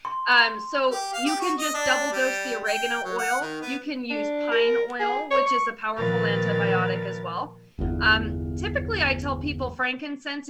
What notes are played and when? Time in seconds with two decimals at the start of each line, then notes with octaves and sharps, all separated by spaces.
0.05 C6
0.91 G4
1.13 F5
1.25 G4
1.40 F#4
1.59 D#5
1.75 D4
2.12 G3
2.62 G5
3.04 F#3
3.18 F#5
3.41 D#3
3.61 B3
4.10 D4
4.52 A#4
5.00 G#4
5.31 C#5
5.46 C#6
5.96 A#2 D#3 F3 A#4 B4 A6
7.79 G1 E2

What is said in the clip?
Um, so you can just double dose the oregano oil. You can use pine oil, which is a powerful antibiotic as well. Um, typically, I tell people frankincense.